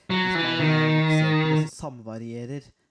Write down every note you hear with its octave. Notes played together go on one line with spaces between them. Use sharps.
F#3
E3
D#3